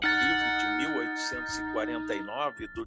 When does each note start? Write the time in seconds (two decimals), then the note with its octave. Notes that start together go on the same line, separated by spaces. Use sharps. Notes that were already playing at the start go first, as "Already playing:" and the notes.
0.03 D#4 F#5 F6 A6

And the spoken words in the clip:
um livro de 1849 do